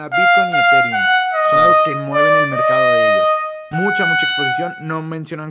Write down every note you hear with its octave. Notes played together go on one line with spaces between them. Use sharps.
F5
F5
F#5
D#5
D5
D#5
F#5